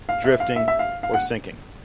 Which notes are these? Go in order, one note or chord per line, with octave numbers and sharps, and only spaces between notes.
F5
E5
F5
E5
E5
F5
F5
F#5